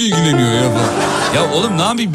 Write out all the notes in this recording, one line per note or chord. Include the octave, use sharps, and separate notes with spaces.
D3 A4
D3 F4
G2 D4
G2 F4
D3 G4
D3
G2 A4
G2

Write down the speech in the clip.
ilgileniyor ya falan. ya oğlum ne yapayım